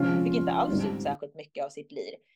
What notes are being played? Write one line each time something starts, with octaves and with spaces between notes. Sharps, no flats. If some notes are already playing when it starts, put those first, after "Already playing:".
Already playing: C3 F3 G#3 C#4 F4
G#2 G3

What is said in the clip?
Hon fick inte alls ut särskilt mycket av sitt lir.